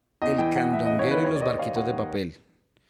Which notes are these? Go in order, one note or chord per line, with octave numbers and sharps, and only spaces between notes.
E2 D#5
E3 G5
E2 F#5
E3 E5
D#5
C#3
C#5
E2 B4
D#2 C#5
D5
D#2 D#5
D#2 F5
D#2 F#5
D#3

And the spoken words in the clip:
El candonguero y los barquitos de papel.